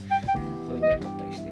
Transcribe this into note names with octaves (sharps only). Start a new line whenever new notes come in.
G5
G5
D#5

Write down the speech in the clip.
そういうの取ったりして。